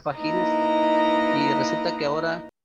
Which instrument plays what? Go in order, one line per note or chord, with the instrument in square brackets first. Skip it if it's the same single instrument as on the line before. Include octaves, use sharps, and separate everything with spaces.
[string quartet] A#3 D#4 E4 B4 D#5 A#5